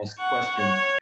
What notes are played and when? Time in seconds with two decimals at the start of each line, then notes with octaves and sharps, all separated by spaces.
0.19 F#5 C#6
0.56 C#5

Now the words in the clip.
last question.